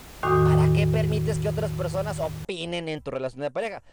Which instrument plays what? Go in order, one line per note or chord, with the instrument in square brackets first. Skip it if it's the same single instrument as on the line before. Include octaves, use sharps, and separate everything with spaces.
[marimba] E2 A2 D#3 F#4 D6 D#6